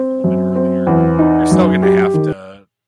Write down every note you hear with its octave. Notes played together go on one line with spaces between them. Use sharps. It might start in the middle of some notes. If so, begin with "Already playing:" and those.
Already playing: C4
F#2
C4
E2
D#4
F#2
G4
D#3